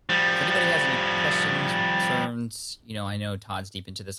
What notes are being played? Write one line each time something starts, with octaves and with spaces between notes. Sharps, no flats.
F3 G3